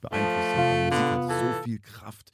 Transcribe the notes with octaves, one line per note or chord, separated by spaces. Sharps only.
F3 A3
C3 F4 F5
D3 B3
E3 A4